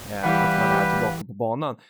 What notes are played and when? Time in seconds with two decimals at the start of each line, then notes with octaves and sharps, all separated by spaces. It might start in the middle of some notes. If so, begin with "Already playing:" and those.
0.24 E3 G3 G4 B4 F5 F#5